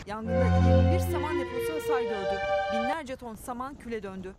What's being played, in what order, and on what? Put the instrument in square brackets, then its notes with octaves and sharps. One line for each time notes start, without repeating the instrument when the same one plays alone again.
[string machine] F2 C5 F#5
F4 B5
A#4
D5 G5
D5 G5